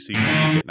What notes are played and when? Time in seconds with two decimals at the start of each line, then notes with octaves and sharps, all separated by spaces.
0.14 A2
0.21 C#3
0.27 D#3